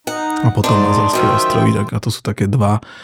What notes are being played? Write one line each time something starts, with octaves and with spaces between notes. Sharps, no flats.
D#4 F#5
G#2 D4 D#4 C6
F#2 D#3 F3 E5 G5